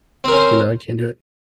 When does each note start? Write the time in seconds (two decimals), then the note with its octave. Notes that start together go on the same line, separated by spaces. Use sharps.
0.24 C4
0.28 A#4
0.32 C#4
0.36 C5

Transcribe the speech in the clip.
You know, I can't do it.